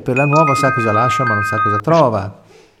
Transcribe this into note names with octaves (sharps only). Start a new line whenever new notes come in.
D#7
D#6
C7
G6
D#7
D#6
C7
G6
D#7
D#6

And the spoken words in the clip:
per la nuova sa cosa lascia ma non sa cosa trova.